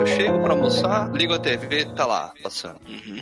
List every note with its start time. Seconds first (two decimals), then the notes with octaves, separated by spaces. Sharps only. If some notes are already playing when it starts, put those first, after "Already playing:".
Already playing: G#2 G#3 B4
0.11 C#5
0.27 F3 C5
0.44 C5
0.61 A#2 B4
0.78 C#5